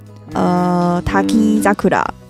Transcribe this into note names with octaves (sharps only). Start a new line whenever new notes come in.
D#3
G2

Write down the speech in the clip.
嗯、呃 Taki Zakura，